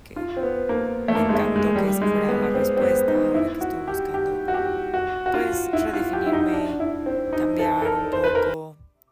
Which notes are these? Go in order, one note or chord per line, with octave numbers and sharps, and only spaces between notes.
F4
C4
B3
A#3
A3
A#3
G#3
A3
G#3
G3
G#3
B3
C4
C4
B3
D#4
E4
F#4
G4
G4
F#4
G4
F#4
F#4
F4
E4
F4
G4
E4
D#4
D4
E4
C4
D#4
A4
A4
A#4
C5
B4
A#4